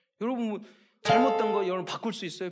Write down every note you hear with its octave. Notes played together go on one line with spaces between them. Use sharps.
G#3 A4 F5